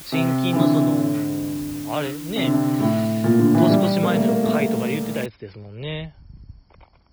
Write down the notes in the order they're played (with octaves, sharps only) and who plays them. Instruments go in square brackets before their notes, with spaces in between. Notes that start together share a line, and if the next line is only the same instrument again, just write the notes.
[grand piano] C3
E3
D3
C3
D3
C3
A2
A#2
D3
E3
G3
A#3
A3
A#3
A3